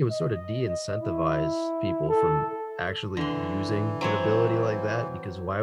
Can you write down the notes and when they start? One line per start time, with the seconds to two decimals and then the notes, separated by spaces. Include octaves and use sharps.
0.11 D#5
1.01 E4
2.09 A4
3.17 D3 E3 C6
4.01 F#3 C4 C#5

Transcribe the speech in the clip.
it would sort of de-incentivize people from actually using an ability like that because why